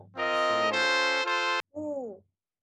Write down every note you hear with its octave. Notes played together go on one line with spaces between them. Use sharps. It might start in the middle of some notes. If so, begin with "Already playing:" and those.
C4 F4 A#4 D#5
C#4 F4 A4 C5
F4 A4 C5